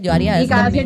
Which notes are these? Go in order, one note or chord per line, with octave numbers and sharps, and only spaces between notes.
E2
E2
G2
D#1